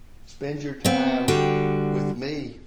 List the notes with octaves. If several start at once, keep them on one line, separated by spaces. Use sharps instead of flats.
B3 C4
D3 G3 F#4 G5